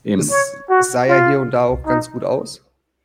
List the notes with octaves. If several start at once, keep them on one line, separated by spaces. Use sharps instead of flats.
C#5
F#4
F4
D#4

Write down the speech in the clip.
Eben. es, es sah ja hier und da auch ganz gut aus.